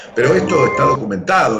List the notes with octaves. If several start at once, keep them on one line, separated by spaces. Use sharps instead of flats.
A2 A4 D5
F2 G#2 F#3 G3
G4 G#4 C6
D2 C5 D5 C6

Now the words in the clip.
Pero esto está documentado,